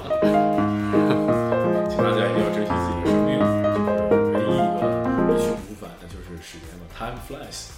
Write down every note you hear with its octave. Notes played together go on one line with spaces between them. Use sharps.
D#5
D#3 G#3
F5
G#2
D#3 G#3
A#2 D#5
C5
F3 G#3
D#5
A#2 C5
F3 G#3
F2
D#3 G#3
G#2 D#5
D#5
G#3
C5
G#2 A#4
C5
F3 G#3
F5
A#2 D#5
C4
F3 G#3
A#3